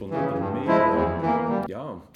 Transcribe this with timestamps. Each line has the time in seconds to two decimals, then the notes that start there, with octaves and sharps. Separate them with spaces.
0.10 C#3 E3
0.38 G2
0.66 F3 G#3 E4
0.94 E2
1.21 E3 A#3
1.49 G3